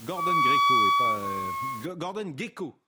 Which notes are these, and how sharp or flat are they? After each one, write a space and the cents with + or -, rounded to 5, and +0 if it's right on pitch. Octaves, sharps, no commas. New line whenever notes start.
C#6 +40
C#6 -35